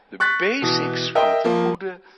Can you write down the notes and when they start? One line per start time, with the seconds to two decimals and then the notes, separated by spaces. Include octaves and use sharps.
0.20 C#6 F#6 A6 B6
0.62 B2 E3
1.15 A#4 D#5 E5 G5
1.44 F3 A#3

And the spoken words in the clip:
De basics van het goede